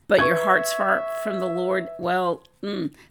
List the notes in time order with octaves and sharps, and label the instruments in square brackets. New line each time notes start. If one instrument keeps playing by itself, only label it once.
[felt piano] B4 C#6 G#6 [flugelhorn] E5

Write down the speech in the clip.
but your heart's far from the Lord, well, mm,